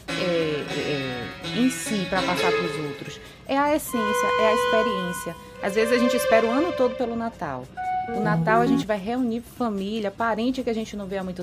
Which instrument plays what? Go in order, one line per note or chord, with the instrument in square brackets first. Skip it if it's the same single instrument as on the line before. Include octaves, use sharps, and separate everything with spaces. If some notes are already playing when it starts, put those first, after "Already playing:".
[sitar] E3 F3 C#4
C#3 F#3
E3
C#4
C3 C4 E4
G#4 A4 C#5
[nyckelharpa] B4 C6
[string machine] C5 D5
[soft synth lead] F#5
A#3
E3
F#4
C#4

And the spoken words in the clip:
é, é, em si para passar para os outros? É a essência, é a experiência. Às vezes a gente espera o ano todo pelo Natal. O Natal a gente vai reunir família, parente que a gente não vê há muito